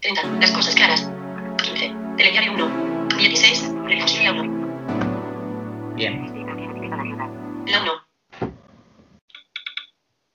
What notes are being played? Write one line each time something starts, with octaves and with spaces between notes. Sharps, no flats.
C#3 F#3 A3 C#4
C3 E3 A3 C#4 E4
A2 F#3 B3 D4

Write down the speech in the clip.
30. Las cosas claras. 15. Telediario 1. 16. Difusión la 1. Bien. La 1.